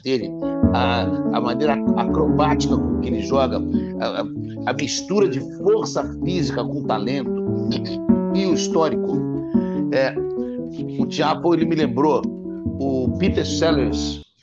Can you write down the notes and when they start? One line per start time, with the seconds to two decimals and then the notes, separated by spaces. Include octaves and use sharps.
0.21 E3
0.42 C#4
0.63 F#2
0.83 C#4
1.03 D3
1.25 A3
1.45 E4
1.66 A3
1.87 F#3
2.07 D2
2.28 C#3
2.49 D2
2.70 E2
2.91 G3
3.11 E3
3.32 E2
3.53 D3
3.74 F#3
3.94 C#4
4.15 D3
4.36 A2
4.57 C#4
4.77 C#4
4.98 C#4
5.18 C#3
5.39 E3
5.60 E3
5.81 C#3
6.01 D2
6.22 C#3
6.43 C#3
6.64 C#3
6.84 G3
7.05 G3
7.26 G3
7.46 A2
7.68 F#3
7.88 E4
8.09 F#3
8.30 E4
8.50 G3
8.71 G3
8.92 G3
9.13 C#3
9.34 E4
9.54 F#3
9.74 D3
9.96 D3
10.16 F#4
10.37 B3
10.58 E3
10.78 C#3
10.99 F#3
11.20 C#3
11.40 C#4
11.61 F#3
11.82 F#3
12.02 E4
12.24 F#3
12.44 E4
12.65 F#2
12.86 E3
13.07 F#2
13.27 F#2
13.48 D3
13.68 D2
13.90 D2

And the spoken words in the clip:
dele, a, a maneira acrobática com que ele joga, a, a mistura de força física com talento e o histórico. É, o Tiapo ele me lembrou o Peter Sellers